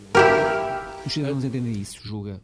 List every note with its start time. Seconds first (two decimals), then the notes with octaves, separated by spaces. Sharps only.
0.15 E4 G4 A#4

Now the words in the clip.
não Os cidadãos entendem isso, julga?